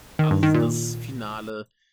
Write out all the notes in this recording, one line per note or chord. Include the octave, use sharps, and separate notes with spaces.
D#3
G2
D#3
A#2